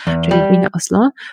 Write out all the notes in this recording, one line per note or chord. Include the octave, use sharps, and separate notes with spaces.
E2
G3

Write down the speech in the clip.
czyli gmina Oslo